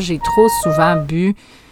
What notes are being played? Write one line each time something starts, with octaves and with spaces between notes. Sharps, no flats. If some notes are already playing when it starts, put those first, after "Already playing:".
A#5
D#5